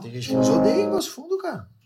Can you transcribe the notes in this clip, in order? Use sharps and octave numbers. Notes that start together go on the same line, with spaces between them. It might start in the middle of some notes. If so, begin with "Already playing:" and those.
G#2 F#3 G#3 C4